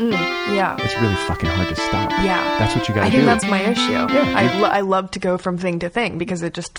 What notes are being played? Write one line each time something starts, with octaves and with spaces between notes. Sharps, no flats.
C4 F4
G4
C4
C4
G4 D5
E4
E4
G4
E4 D5
D5
E4 A4
D4
E4 D5
D5
D4
F5
C5
G5
A3 C5
G5
G3 G5
G5
B3 A4
A4
C4 F4
C5
D4
E4 F5
F4